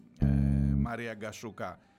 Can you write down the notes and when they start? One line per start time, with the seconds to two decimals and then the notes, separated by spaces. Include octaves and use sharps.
0.22 C#2